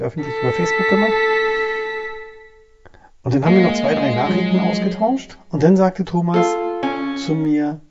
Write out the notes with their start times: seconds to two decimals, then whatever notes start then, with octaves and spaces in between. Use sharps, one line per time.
0.23 A4 B6
3.46 G#3 A#3
4.28 F3 F#3
6.34 F4 A4
6.83 C#4